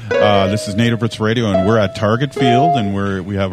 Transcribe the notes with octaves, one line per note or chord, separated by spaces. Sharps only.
B4 C#5
D#5
E5
G#4 F5